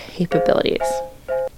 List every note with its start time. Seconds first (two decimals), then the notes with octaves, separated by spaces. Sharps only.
0.31 G#4 C5 F5
0.80 C5 E5 G#5
1.28 C5 E5 G#5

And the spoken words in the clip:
capabilities.